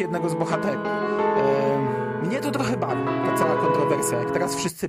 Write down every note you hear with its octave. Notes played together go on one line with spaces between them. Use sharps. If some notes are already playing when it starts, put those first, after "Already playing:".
Already playing: A3 G#4
E3
G#3
G#3 G#4
F#4
G#3 A4
G#4
A3
B2
B2
B2
C#3 F#4
E4
G#3 F#4
B4
E3 B4
E3
C#3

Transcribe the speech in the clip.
jednego z bohaterów. Mnie to trochę bawi, ta cała kontrowersja. Jak teraz wszyscy